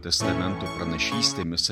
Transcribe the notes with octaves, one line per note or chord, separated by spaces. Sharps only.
A2 E3 A3 C#4 C#6
C#6
C#3 C#6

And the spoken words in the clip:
testamento pranašystėmis